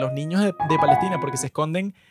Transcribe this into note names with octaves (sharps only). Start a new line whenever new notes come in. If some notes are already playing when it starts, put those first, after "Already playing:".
Already playing: D#5
G#5
B5
G#5
F#5
G#5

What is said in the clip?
los niños de, de Palestina porque se esconden